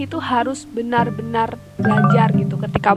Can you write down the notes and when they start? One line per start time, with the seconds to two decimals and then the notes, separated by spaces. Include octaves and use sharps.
1.85 G#3
1.91 D3
1.97 G3
2.04 D3
2.10 F3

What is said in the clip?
itu harus benar-benar belajar gitu ketika